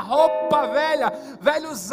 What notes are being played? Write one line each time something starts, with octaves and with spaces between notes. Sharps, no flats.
C5 D#5 A5